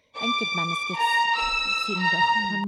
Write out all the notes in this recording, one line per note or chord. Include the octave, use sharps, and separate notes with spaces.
D6
A#5
E6
A#5